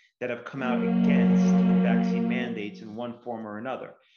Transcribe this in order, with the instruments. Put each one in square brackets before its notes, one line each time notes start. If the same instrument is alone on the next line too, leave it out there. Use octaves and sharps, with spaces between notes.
[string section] F#3 A#3